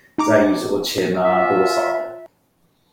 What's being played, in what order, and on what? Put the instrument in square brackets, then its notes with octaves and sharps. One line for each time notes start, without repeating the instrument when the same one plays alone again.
[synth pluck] D#4 A#5 D6
[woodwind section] F4 E5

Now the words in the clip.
在意说钱啊多少的，